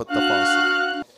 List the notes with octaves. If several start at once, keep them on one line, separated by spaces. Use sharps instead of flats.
D4 F#4 F5 F#6